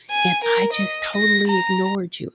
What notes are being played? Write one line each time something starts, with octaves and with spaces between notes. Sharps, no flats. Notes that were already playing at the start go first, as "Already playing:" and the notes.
G#5
A#4
D#5
A#6
A#5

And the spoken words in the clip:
and I just totally ignored you.